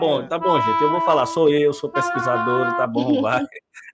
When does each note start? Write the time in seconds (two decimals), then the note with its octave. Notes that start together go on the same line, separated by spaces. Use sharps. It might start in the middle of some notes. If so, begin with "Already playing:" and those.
0.41 E4
1.95 F4
2.14 F#4
2.33 F4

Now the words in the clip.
bom, tá bom, gente. Eu vou falar, sou eu, sou pesquisador, tá bom, vai.